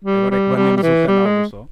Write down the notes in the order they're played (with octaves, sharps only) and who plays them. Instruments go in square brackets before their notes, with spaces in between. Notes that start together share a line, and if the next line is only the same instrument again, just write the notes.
[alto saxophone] G3
G3
G3
G3
E3
G3
G#3